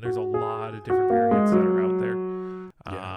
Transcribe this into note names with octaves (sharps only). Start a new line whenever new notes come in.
F#4
G#4
F#4
A#3
G#3
F#3